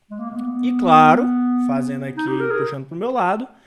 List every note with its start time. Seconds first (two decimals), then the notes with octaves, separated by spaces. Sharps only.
0.11 G#3
0.19 A#3
0.30 A#3
0.35 B3
2.17 D#4
2.28 G4
2.40 A#4
2.51 G#4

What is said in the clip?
E claro, fazendo aqui, puxando pro meu lado,